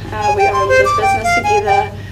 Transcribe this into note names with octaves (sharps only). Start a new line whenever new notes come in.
G#5
G5
C6
C5
D6
G5
F5
G#5
G5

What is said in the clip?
Uh, we own this business together.